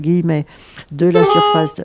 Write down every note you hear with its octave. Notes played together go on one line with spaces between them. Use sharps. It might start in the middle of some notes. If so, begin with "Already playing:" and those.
A4
G4
G#4